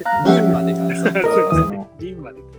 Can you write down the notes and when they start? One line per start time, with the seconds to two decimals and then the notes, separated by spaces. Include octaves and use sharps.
0.05 F5 A#5 F#6
0.24 F3 C#4 G4 E5 F#5
1.24 A#4 D#5 D#6
1.50 D#2 E3 D#6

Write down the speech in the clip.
リンリンまでがそうってこと？はその リンまで。